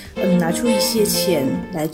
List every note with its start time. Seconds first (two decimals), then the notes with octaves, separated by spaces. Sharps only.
0.16 A#3 A4 C5
0.33 A#3
0.49 D#4
0.65 D#4 A4 C5
0.82 A#3
0.97 F3
1.14 F4 A4 C5
1.30 A#3
1.47 A4
1.63 A4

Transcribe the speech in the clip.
嗯，拿出一些钱来。